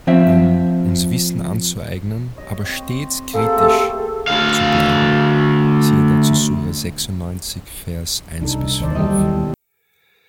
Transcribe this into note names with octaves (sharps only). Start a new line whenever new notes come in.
F3 C4 E5
C#5 D#5
C4
A#3 G#4 A4 C5
A3 G4
D2 F5
C2 D4 D#4 A4
D#2 F#3 C5 D5
E3 G3 A4 D#5
D#2 B2